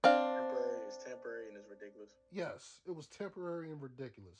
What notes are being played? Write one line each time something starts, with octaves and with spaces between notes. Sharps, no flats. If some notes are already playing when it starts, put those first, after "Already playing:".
C4 D4 F5